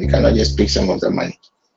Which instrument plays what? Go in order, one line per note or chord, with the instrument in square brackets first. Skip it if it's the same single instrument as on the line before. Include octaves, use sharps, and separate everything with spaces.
[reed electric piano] C#2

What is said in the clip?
You cannot just pick some of the money.